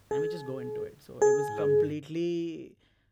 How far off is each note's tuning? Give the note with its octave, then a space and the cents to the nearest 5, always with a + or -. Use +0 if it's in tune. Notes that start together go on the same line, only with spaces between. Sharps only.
G#4 +45
G#4 +20